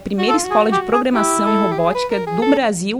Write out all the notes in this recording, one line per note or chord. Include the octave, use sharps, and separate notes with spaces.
F#4
A4
F4
F#4
G#4
G4
G#4
E4 G4
A4
G4
G#4
B4
A#4
G#4
A4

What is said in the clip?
primeira escola de programação e robótica do Brasil